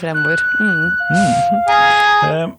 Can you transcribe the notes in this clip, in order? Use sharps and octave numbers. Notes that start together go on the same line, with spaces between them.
F#6
F5
G#4 A#5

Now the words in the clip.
fremover. Mm. Eh,